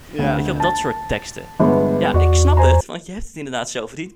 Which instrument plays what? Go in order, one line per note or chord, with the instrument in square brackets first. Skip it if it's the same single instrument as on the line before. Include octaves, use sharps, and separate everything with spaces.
[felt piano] D2
A5 A6
G1 G#3 B3
[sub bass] E2 [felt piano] F#4 D5
[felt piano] C5 G#5 A#5